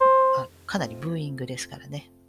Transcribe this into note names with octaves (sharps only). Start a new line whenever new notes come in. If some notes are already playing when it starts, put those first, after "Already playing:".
Already playing: C5